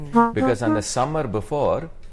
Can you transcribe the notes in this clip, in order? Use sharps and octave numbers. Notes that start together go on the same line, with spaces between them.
A#3
C4
D#4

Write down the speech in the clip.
because அந்த summer before